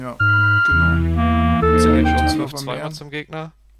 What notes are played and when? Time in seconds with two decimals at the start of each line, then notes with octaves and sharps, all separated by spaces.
0.20 G#2 B5 F6 F#6
0.71 E2 E3
1.16 A#3
1.62 D#2 A#3 D#4 A4 C5
2.05 D#4 G5